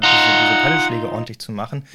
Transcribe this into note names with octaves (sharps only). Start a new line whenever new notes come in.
D#4 F4 F#5